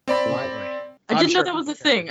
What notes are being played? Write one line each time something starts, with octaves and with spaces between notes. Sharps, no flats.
C4 D5 B5